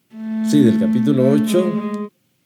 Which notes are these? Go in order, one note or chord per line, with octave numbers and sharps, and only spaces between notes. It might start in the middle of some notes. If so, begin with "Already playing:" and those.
A3
A3
G#3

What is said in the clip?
sí, del capítulo 8.